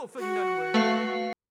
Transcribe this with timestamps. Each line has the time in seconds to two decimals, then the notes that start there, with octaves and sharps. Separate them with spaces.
0.19 F#4
0.74 A3 B4 F5 C7